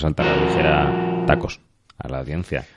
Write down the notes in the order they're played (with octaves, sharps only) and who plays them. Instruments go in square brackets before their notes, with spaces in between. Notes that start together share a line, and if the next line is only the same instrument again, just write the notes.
[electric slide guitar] F3 F#4 A#4